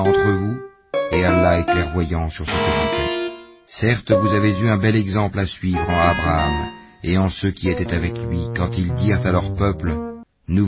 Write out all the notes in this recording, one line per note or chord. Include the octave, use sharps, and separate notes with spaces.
G4
C#5
A#4
E4
F4
D2 G#2 A#3 E4
F4
C#5
F#4 G#4 G#5
G1 G#4
F#2
D3
A1 F3 A#5
B3
A#2
B2
G2
D#2
A#3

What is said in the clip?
entre vous, et Allah est clairvoyant sur ce que vous faites. Certes, vous avez eu un bel exemple à suivre en Abraham et en ceux qui étaient avec lui, quand ils dirent à leur peuple, Nous